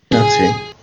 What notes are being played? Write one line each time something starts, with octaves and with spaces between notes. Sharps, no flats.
G#4